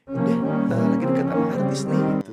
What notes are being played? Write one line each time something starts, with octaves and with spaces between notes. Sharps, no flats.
C3 F3 A#3 C#4
D#3 G3 A#3 C#4
A#2 G3 A#3 C#4
C#3 F3 C4
D#3 A#3 C#4
C#3 G3 C4
D#3 G3 C4